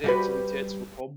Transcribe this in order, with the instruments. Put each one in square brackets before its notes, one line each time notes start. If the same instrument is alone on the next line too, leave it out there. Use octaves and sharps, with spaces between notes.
[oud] G3 F#4 B4